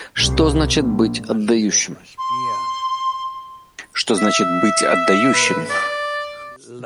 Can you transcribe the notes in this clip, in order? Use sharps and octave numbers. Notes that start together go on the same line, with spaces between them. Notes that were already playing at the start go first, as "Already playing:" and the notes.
C2
A#1
C6
E5
B4
D5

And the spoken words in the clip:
Что значит быть отдающим? Что значит быть отдающим?